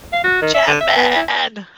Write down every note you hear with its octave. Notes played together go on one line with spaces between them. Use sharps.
F5
F#4
D#3
E5
D3
E5
B3
E4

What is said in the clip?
Jam Man.